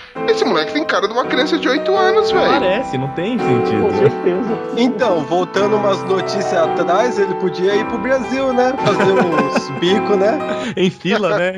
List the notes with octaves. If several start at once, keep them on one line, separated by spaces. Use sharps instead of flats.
E3 A3 C4 C5
D#4 D#5
D#3 F#3 B3
D#4 D#5
A3 A4
G4
E3 G3 C4
D#3 F#3 A3 C4 F#4
G4
A3 A4
E3 B3
A3 A4
C3 E3 G3 C4
F#4
E5
D#4 D#5
F#4 F#5
D#3 F#3 B3 G4 G5
A4 A5
A4 A5
A2 E3 G3 C4
G4 G5
G4 G5
D#3 F#3 A3 C4 A4 A5
B4 B5
B4 B5
C5 C6
A2 F#3 C4
D#5 D#6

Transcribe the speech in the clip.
Esse moleque tem cara de uma criança de 8 anos, velho. Parece, não tem sentido. Com certeza. Então, voltando umas notícias atrás, ele podia ir pro Brasil, né? Fazer uns bico, né? Em fila, né?